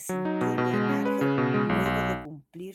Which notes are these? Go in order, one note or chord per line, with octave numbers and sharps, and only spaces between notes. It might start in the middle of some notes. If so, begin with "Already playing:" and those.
F#3
D#4
B2
B2
G#3
C#4
B4
C#3
B2
G#3
B1
B1